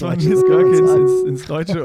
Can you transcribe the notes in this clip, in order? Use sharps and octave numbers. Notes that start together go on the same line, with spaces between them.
F#4